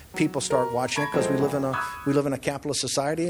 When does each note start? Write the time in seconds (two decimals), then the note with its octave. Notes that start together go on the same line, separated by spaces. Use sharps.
0.14 F#3
0.50 A#4
0.96 A5 B5 C#6 G#6 A#6 D7
1.14 F3 F#3 G#3 A3 C4 E4
1.40 F1 D4 E4 F#4
1.73 B5 C#6 D#6 E6 F#6 G#6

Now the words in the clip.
People start watching it because we live in a we live in a capitalist society,